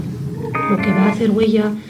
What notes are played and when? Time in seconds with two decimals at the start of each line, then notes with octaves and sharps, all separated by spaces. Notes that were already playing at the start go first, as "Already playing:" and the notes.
0.35 B2 A4 A#4
0.55 C#3 D#4 D#6
0.78 F2 A2 A3 C#4 D4 F4
0.96 A4 A#4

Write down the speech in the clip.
lo que va a hacer huella